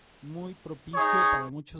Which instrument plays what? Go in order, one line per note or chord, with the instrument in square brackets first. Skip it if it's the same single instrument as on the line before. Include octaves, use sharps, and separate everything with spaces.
[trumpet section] D#4 G#4 C#5